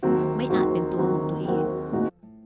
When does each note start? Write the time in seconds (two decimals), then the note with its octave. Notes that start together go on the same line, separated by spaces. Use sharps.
0.03 D#2 D#3 F#3 C4 F#4
0.50 D#2 D#3 F#3 C4 F#4
0.97 D#2 D#3 F#3 C4 F#4
1.45 D#2 D#3 F#3 C4 F#4
1.92 A#2 G#3 D#4 F#4